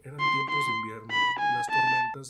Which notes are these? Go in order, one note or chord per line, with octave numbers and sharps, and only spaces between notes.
C6
C6
B5
G#5
A5